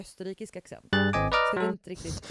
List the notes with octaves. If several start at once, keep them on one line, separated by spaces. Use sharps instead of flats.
G2 G3 G#4 F#6 A6
G#1 C4 D#5 G#5 D6
B4 D5 D#5 A#5 D6 F6
F#3 A4